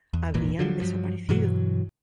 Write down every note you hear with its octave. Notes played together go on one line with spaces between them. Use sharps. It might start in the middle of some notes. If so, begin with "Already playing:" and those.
E2
D#1 G#1 A#2 E3
D3 F3 F#3
G2 F3 F#3
G2 B2 E3 F#3